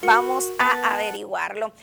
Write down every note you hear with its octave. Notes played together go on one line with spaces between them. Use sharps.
F#4 A#4 C#7
B3 F#5 A5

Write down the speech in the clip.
Vamos a averiguarlo.